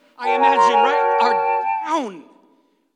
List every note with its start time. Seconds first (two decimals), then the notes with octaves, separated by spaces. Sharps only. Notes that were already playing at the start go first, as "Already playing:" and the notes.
0.23 F#4 A#4 C#5 G5 A5
0.40 G#5 A#5
0.56 A#5 C6
0.72 G#5 A#5
0.89 G5 A5